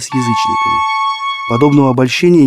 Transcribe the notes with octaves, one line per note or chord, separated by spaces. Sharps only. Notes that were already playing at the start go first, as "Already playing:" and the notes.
A5 C#6